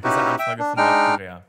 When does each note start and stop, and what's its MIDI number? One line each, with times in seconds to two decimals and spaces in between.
0.04 0.35 61
0.04 0.35 63
0.04 0.35 64
0.04 0.35 66
0.04 0.35 67
0.04 0.35 71
0.39 0.53 76
0.39 0.53 79
0.59 0.73 62
0.77 1.15 56
0.77 1.15 62
0.77 1.15 63
0.77 1.15 79
0.77 1.15 89